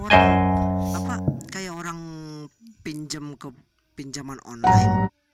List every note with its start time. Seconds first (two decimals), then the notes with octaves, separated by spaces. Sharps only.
0.10 F#2 C5 D#5 G#5
4.64 A1 G2 F#3 F#5 A#5